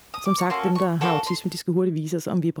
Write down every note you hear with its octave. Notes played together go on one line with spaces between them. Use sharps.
D#6
D6
C#6
A#3 C#4 F#4 A4 C6
C#6
A#3 C#4 F#4 A4 B5
C6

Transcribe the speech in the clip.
som sagt, dem, der har autisme, de skal hurtigt vise os, om vi er på